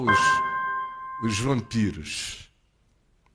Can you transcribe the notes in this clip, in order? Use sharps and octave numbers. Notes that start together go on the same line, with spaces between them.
C6 G6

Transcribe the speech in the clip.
os, os vampiros